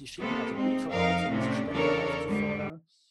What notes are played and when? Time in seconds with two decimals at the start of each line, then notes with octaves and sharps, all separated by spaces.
0.19 C3 A#3 B3 A4
0.53 G#3 C4 D#4
0.90 F2 D#4 A#4 F5
1.29 A2 C3 C#4 D4
1.71 E2 C#3 D4 A4 A#4 C#5
2.25 G#2 D3 G3